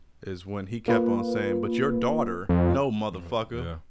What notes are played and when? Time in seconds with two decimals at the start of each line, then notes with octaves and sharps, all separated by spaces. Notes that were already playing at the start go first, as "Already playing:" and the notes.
0.88 A#3 F4 B4
2.49 F2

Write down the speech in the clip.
is when he kept on saying, "But your daughter, no motherfucker." Yeah.